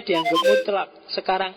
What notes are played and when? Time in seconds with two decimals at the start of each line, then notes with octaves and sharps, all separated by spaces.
0.15 B5
0.24 F5
0.34 C6
0.44 C5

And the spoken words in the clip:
dianggap mutlak Sekarang